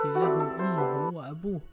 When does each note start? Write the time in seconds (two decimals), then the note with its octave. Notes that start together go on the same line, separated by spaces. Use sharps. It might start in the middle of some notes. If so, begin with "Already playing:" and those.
Already playing: A4 B4
0.15 F#4
0.21 G3 C4 E4 G4
0.40 A4
0.59 C5
0.77 G3 B3 D4 B4